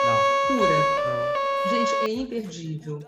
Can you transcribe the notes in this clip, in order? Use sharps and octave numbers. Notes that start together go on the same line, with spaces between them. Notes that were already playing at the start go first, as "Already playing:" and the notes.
Already playing: C#5
C#5
D5
C#5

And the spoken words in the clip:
Não. Cura. Não. Gente, é imperdível.